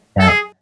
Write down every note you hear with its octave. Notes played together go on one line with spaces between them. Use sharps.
A4
G#4